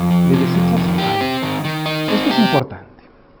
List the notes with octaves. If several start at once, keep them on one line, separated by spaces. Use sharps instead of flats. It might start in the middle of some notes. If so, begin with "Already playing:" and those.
Already playing: F2
F3
C3
F2
D#3
G4
C4
D#3
D#3
D#4
C4
G4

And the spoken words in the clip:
le desechas a Él. Esto es importante.